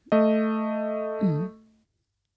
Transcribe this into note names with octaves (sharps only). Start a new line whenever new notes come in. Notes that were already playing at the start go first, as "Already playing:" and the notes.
A3 D#5